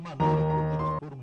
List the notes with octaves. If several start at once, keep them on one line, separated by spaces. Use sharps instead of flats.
D#2 D#3 A#5
A#5
C6